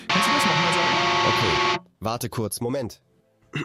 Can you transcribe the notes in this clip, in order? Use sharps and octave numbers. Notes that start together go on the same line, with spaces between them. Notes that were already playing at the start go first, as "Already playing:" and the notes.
F3 F#3